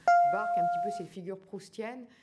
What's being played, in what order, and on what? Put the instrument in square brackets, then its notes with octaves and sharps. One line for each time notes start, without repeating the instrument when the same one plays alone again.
[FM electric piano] F5